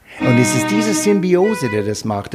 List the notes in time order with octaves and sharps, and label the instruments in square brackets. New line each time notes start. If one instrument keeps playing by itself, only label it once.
[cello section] B2 G3 D#4
B4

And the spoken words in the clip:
Und es ist diese Symbiose, die das macht.